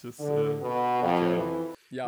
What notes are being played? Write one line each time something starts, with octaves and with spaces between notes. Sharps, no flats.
D3
B2
F2
E3